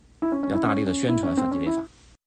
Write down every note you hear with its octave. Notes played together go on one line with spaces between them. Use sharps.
E4
C#4
C#4
E4
C#4
C#4
E4
C#4
C4
C#4
E4